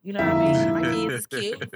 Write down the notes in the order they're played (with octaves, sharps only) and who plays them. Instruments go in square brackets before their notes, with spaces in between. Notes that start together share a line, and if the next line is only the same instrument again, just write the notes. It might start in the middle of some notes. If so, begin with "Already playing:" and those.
[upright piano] F2 D3 F3 A#3 D#4 E4 E5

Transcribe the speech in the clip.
You know what I mean? My kids is cute.